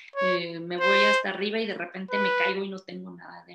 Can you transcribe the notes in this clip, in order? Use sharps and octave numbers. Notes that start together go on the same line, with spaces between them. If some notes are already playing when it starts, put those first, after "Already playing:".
C#5
C5
B4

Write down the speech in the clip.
eh, me voy hasta arriba y de repente me caigo y no tengo nada de